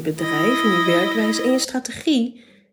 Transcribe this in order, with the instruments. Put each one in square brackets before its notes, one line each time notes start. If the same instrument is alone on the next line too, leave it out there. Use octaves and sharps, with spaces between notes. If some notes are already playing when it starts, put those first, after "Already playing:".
[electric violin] E4 D#5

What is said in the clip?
bedrijf en je werkwijze en je strategie